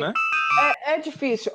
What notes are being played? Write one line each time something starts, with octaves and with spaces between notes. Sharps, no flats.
D#6 E6 E7
D#6 G6 D#7
D6 D#6 D7